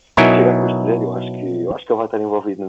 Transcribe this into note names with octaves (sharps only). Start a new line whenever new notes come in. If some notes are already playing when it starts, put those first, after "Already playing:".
B2 F#3 D#4 E4 A#4 G#5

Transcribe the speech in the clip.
Chega a custo zero, eu acho que, eu acho que ele vai estar envolvido no